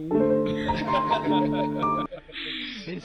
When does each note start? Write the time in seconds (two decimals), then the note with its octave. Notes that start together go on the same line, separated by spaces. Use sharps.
0.11 D3 A3 A4
0.20 C5
0.30 C5
0.68 A#5
0.88 C6
1.11 A#5
1.26 D3 A3
1.83 D6